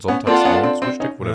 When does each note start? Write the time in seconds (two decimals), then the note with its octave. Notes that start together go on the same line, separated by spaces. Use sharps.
0.08 B3 C#4
0.27 A#3 C4 F4 A4 D5 F#5 A5
0.45 B3 C#4
0.63 C4 D4
0.82 C4 D4
1.00 C#4 D#4